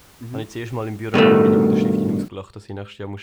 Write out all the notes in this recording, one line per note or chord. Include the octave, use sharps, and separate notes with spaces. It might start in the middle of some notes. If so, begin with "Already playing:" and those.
G2 B2 D#3 A3